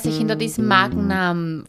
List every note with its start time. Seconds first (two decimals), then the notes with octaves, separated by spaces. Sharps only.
0.04 D#3
0.59 B2
0.92 F2